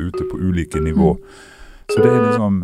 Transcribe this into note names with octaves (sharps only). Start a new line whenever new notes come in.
F#4
G4
G#4
B3 A4